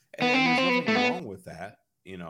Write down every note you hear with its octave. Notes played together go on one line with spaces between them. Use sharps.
B3
C4
B3
C4
B3
A3
B3